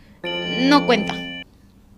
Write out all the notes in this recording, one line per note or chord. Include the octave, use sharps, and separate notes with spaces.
F2 F3 A6 D7 F#7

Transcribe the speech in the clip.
no cuenta.